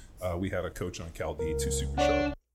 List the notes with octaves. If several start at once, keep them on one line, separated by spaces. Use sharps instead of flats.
C#2 A#4
D4 C#5 D5 F#5